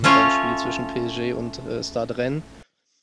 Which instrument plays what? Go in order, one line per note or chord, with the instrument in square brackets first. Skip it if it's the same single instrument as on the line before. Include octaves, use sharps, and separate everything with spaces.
[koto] A3 C#4 F4 C#5